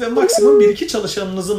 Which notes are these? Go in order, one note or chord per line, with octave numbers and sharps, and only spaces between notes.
A4
F#4
A#4
E5
G#4